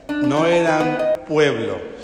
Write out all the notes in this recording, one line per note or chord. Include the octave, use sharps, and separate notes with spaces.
D4
D4
F3
A5
B4
B3
D#5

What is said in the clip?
no eran pueblo.